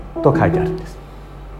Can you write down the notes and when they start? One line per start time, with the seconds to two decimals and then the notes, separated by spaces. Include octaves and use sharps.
0.16 E4
0.34 E3
0.53 F#4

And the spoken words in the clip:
と書いてあるんです。